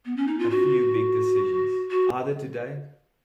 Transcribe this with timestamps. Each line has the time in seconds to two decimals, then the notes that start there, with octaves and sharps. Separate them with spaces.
0.05 B3
0.17 C#4
0.27 D#4
0.39 F4
0.50 F#4
1.91 F#4